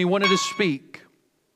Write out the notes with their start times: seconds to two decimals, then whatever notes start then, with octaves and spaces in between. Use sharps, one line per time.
0.24 C#6